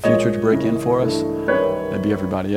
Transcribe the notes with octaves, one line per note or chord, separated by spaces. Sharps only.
A#2 F3 G#3 C#5 D#5
F#2 C#3 E3
G2 E3 A3
F#2 D#3 G3 B4 C#5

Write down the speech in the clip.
future to break in for us, that'd be everybody